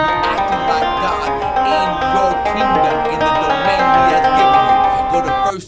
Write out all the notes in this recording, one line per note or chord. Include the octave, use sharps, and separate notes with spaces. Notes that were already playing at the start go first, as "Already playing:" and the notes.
Already playing: D#4
F3
A#3
G3
C4
A#3
F4
C#3
G#3
C#3
G3
C4
D#4
F3
C4
G3
A#3
G#3
C4
D#3
A#3
A#3
D#4
G3
C#4
G3
C4
C3
D#3
C4
G4
G#3
C4
G3
C4
C4
G4